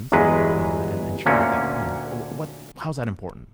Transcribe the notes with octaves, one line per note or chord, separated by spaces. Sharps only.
G1 E2 F#3 G#3 B4
D2 A#2 D3 A#3 C#4